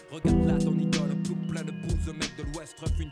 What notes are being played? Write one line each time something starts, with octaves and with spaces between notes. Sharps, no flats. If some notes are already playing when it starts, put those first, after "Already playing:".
E3 G3 A3 B3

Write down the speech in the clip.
Regarde là ton idole, un plouc plein de bouse Un mec de l'ouest ref une